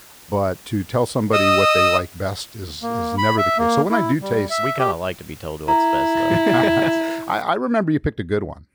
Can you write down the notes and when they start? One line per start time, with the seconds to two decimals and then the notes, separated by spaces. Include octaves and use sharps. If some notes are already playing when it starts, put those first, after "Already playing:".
1.33 D#5 D#6 E6
2.83 A#3
3.18 B5
3.38 E5
3.58 A#3
3.91 E4
4.22 G3
4.50 E5
4.79 G4
5.68 E4 A#5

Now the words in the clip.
But to tell somebody what they like best is is never the case. So when I do taste, We kind of like to be told what's best, though. I, I remember you picked a good one.